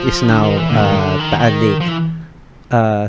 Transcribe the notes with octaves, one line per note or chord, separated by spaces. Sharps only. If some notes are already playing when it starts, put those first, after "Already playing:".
Already playing: F3
D3
D#3
E3
D3
D#3
D3
D#3
D#3
F3
E3